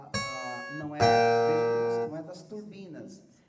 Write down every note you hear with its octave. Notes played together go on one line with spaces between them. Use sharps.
C#5
A#2 G5